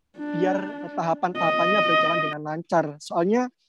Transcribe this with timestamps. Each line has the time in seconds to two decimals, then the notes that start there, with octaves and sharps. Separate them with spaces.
0.17 D4
1.36 D#5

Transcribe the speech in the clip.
biar eh, tahapan-tahapannya berjalan dengan lancar soalnya